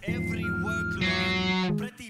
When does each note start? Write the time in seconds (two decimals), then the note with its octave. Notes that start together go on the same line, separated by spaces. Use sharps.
0.08 E2 G#2 F3 C7
0.43 F6
0.65 F6
1.01 F#3 C7
1.70 G#3